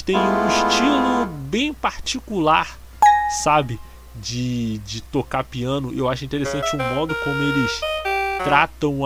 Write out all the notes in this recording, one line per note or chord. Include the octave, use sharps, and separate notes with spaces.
G#3 A3 B3 E4 F4
G#5 A#6
C#3
E5
C4
A#4
D#5
G4
F#3